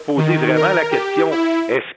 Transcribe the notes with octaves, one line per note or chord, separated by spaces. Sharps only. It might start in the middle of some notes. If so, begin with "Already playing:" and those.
D#3
A#4
G4
E4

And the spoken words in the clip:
poser vraiment la question est-ce